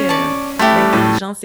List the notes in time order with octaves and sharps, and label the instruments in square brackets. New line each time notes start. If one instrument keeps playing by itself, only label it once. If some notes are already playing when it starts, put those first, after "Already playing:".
Already playing: [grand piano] C#4
[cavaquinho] D5 A5 C#6
[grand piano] A3 [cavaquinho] E4 G4 B4
[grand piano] G3
A2